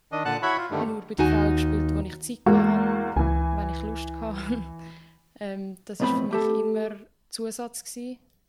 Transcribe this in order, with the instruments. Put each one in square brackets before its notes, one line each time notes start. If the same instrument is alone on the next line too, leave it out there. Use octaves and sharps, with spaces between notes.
[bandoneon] D#3 D4 D#5
A#2 D3 F#5 A5 F#6
E4 F#4 C#5 E5 F#5 B5
F4
G2 D3 D#3 G3 A3
[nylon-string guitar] D#2 D#4 F#4 G#5
[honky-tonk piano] E2 A#3 F#4 [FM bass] G#3
[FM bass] C#2 [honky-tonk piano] E3 G#5
[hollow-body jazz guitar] B1 F2 A2 B3 C4 B5
A3 G4 A4